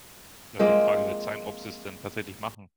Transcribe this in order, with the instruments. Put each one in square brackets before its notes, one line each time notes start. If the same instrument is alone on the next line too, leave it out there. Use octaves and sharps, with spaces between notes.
[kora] F3 G#3 A#3 C4